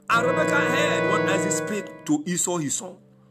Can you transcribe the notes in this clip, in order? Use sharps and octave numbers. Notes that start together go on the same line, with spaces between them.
A#1 D#3 E3 D#4 B4 C#5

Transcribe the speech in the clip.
And Rebekah heard when Isaac spake to Esau his son.